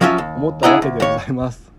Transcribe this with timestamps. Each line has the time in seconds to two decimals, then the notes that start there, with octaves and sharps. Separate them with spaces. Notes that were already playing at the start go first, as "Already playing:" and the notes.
0.01 F3 F#3 C#4 F4 D#5 E5
0.18 D#2
0.63 D4 E4 G#4 D#5 F#5 A#5
0.82 D2
1.00 D#2 C#5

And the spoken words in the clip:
思ったわけでございます。